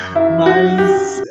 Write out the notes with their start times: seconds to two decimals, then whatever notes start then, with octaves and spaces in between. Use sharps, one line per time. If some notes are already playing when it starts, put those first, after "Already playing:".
Already playing: F#2
0.15 E4
0.46 F#4
0.78 G4